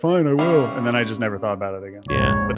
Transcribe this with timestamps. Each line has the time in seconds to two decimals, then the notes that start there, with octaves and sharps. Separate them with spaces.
0.39 G3 C#4 E4 F5
2.09 A#1 F2 G#2 C#5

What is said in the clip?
"Fine, I will," and then I just never thought about it again. Yeah, but